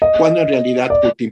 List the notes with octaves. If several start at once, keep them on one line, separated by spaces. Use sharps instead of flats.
D#5
D5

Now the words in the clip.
cuando en realidad Putin